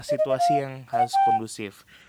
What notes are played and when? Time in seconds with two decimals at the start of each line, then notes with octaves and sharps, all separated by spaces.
0.09 D5
0.18 D#5
0.29 E5
0.38 F5
0.93 F5
0.98 F#5
1.13 G5